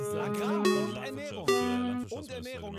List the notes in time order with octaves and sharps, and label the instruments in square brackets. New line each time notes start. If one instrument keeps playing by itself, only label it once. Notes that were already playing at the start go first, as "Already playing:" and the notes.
Already playing: [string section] G#3
[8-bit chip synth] F#4
[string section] B3 [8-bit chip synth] G4